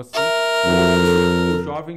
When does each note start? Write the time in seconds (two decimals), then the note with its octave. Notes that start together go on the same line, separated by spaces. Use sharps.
0.14 A#4 E5
0.66 F2
1.05 A4